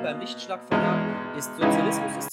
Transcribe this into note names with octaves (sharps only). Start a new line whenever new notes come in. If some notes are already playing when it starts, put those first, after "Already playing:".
Already playing: B2 A#3
E2 B2 G#3
C#2 C#3 E3 D#4